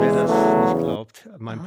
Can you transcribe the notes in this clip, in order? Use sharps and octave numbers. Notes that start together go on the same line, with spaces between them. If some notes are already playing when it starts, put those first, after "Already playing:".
Already playing: E2 C#3 E3 G#3
F#3 A3